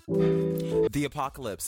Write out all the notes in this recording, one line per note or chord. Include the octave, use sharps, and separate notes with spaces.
E3 G3 C#4 G4 B4
E4 A4